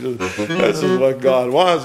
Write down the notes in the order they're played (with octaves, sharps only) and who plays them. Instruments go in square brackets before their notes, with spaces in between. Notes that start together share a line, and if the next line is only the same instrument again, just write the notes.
[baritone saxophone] F#2
G#2
E3
F#3
E3
D#3
F#3
F#3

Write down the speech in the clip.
says, This is what God wants.